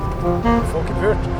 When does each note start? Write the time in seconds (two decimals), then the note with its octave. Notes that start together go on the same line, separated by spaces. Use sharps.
0.22 F3
0.44 A#3